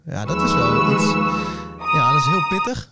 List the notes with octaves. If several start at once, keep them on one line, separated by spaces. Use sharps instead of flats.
D#2 F3 G#3 B4 C#6 E6
A#5 D#6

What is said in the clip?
Ja, dat is wel iets. Ja, dat is heel pittig.